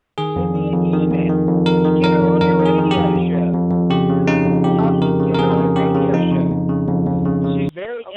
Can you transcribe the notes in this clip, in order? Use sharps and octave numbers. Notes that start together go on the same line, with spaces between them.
D#3 G#4
F2
D#3
F2
D#3
F2
D#3
F2
F2 A#4
D#3
F2 A#4
F2
F2 A#4
D#3
G#4
D#3
G4
F2
F2
F2
F2
F2
C#3 G4
C#3
C#3 D#4
F2
F2 G4
C#3
C#3 A#4
C#3
A#4
F2 G#4
C#3
C#3 G4
C#3
F2 D#4
C#3
F2
C#3
F2
F2
C#3
C#3